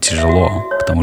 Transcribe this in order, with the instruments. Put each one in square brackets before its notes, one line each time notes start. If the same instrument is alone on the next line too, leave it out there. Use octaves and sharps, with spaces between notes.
[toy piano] D5
E5
F#4
C#5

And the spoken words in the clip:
тяжело, потому